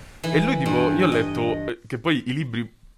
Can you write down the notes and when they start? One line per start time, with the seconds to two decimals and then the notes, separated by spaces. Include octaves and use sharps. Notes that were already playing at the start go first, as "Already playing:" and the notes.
0.23 E3
0.66 G2
1.12 D#5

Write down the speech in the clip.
E lui, tipo, io ho letto eh, che poi i libri.